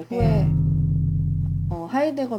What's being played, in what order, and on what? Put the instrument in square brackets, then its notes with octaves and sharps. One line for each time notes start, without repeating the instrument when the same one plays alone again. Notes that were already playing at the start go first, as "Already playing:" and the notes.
[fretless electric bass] F#1 C3 D#3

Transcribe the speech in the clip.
후에 네. 어, 하이데거